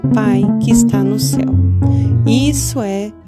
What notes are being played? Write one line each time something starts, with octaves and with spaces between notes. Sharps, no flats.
C#3 C4
B3
C4
B3
C#3
G#3
A3
C#3
A#3
C#3 C4
C#3
C#4
C4
F#2
A#2 C#4
A#2
C#4
C2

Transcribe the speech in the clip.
Pai que está no céu. Isso é